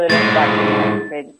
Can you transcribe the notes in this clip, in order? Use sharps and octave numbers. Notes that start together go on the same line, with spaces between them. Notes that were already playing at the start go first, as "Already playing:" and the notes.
A2 G#3 A6